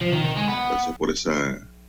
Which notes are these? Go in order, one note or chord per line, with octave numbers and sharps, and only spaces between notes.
F3
D#3
D#3
G#3
B3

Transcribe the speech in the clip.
Gracias por esa